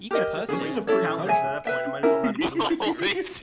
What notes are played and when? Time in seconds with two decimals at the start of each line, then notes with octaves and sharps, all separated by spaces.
0.11 G4 A#4 D#5
0.49 E4 G#4
0.53 C#4
0.87 C#4 E4 A4 C#5
1.26 G#4 C#5 E5 G#5
1.65 B4 E5 G5
2.03 C#4 E4 G4 A#4